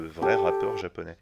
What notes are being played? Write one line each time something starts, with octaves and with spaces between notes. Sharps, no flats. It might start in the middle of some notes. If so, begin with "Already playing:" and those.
G4 A4